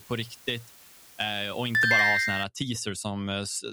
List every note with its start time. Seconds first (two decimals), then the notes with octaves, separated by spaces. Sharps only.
1.75 A6
1.83 G6
1.91 C7
1.99 A#6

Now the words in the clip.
på riktigt. Eh, och inte bara ha såna här teasers som, eh,